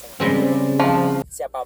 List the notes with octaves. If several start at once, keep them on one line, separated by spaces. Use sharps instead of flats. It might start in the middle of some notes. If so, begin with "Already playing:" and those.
C#3 G3 G#3 C4
F3